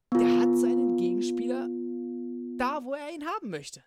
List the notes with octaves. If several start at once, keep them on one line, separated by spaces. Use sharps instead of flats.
B3 F4